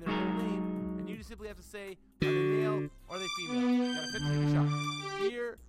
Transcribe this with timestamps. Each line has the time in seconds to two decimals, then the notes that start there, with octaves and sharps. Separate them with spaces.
0.06 F#3 G#3 D#4 G#4 A#4
2.22 D3 F#4
3.07 D6
3.44 B3
3.80 G6
4.16 D3
4.64 D6
4.97 G4